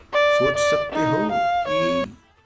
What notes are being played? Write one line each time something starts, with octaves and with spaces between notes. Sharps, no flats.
D5
D5
D#4
F5
C#5